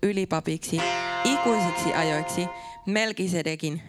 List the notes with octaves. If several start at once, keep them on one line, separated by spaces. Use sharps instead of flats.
C3 F3 F4 A#5